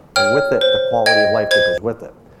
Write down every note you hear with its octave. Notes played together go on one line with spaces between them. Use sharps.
C#5 G5 F6
C5
D#5 G5 G#6
C5 G#6